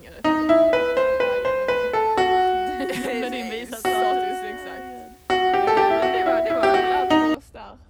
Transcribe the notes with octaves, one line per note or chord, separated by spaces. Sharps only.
D#4
E4
B4
C5
B4
C5
B4
A4
F#4
F#4
F#4
G4
A4
G4
E4
F#4
E4
E4
G4
F#4
D#4